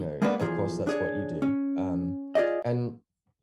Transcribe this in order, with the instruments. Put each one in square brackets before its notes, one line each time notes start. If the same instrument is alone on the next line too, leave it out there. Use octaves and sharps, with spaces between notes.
[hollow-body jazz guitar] G#3 A#3 B3 D4 B4
B1 E2 E3 F3 G#4
D4 G#4 C#5
C#4
F4 G#4 D5 D#5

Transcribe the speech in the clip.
know of course that's what you do um and